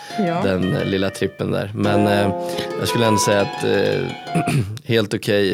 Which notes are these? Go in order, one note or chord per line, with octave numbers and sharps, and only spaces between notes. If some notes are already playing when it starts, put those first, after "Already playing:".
Already playing: G#5
F5
E5
D#5
D5
F3 G#3 C4
G#4
A4
B4
C#5
F#5
A5
G#5
G#5 A5
G#5
G#5
G5
F#5
F5